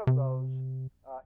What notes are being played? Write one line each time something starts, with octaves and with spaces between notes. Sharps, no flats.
C3